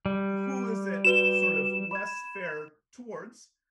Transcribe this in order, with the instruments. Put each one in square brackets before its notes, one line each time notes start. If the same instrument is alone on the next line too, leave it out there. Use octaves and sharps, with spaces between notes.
[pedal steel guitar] G3
[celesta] F#4 B4 G7 [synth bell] E7
[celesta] B5 G#6